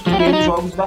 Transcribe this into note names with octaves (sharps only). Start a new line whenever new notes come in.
F3
G4
E4
C#4
D#4